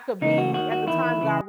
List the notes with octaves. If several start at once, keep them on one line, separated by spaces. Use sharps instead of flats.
C#2 C#3 E3 D#4
F#4
D#2 D#3 F#4
F#4
E2 D#3 E4
C#3 E3